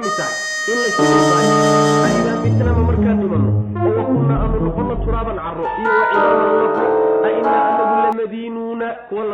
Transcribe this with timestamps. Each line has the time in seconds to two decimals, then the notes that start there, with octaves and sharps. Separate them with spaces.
0.04 D#5
0.99 D3 D#4
1.40 G#3
2.04 A#1
2.45 A2
2.65 E2
2.97 G#3
3.35 G#2
3.75 F4
3.96 C4
4.16 C#3
4.37 E1
4.60 E3
4.78 G2
4.96 G1
5.63 A#4 A5
5.85 A#4 B4
6.14 D3 G3 D4 D#4
6.74 A2 F3 C5
7.43 C#4 E4 C5 F#5
7.72 A3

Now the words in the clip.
mid tahay in laysa soo saari. A idaa mitnama markaan dhimanno oo wa kunnaa aanu noqonno turaaban caro iyo wa cidaaman lafo a innaa anagu lamadiinuuna